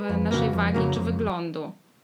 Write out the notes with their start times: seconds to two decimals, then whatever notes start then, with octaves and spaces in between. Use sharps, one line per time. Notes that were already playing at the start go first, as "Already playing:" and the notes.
Already playing: G#4 B4
0.09 F2
0.31 C#3 F#3 A#3
0.53 F2
0.74 C#3 F#3 A#3
0.96 F2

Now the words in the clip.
naszej wagi czy wyglądu